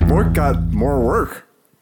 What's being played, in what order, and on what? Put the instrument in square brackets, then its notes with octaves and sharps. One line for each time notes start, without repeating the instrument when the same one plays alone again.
[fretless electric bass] G#1 E2